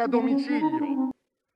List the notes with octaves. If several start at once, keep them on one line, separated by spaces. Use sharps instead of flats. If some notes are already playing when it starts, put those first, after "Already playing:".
C#4
B3
C4
C#4
D4
D#4
D#4
D4
C#4
C4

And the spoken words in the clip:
a domicilio.